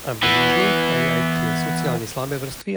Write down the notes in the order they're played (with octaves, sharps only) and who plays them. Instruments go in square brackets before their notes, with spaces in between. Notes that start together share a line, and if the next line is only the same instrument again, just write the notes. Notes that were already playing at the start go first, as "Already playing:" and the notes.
[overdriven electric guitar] E3 B3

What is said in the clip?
a blížnych, aj, aj tie sociálne slabé vrstvy